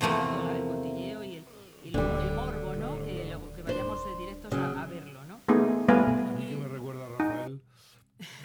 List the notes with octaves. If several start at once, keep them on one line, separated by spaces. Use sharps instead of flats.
E2 C3 F3 A3 A#3
D1 D3 D#3 G3
D4 C5
C#3 F#3
A3 B3 D#4 G#4
G3 A3 B3 B4 F5 G#5
D#4